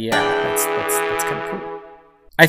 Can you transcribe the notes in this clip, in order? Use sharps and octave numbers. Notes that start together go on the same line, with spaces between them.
E3 D4 G#4 D5 G5